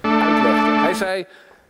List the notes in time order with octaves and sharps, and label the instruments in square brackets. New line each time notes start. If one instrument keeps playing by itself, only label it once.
[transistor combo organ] A3 D4 A4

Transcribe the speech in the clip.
uitlegde. Hij zei,